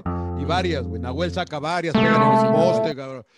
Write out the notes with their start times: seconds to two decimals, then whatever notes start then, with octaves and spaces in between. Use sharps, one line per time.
0.06 F2
1.95 C3 G#3 A3